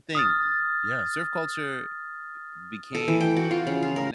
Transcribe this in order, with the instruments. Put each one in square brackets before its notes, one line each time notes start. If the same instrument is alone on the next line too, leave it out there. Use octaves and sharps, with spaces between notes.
[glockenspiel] D#6 F6 A6
[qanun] A4
E3
G5
F#4
F4
C#3
F4
A#4